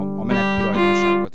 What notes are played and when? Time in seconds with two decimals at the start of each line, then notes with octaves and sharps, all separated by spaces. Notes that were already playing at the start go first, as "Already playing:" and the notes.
Already playing: D3 G3
0.31 G3 G4
0.74 G3 F4